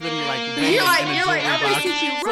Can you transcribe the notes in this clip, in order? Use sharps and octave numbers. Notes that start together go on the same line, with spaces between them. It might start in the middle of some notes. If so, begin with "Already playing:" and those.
Already playing: A#3
D#4
E4
F4
F#4
D4
D#4
D4
D4